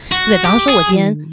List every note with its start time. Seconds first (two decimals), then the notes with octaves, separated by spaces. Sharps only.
0.12 F#4
0.45 G4
0.68 G#4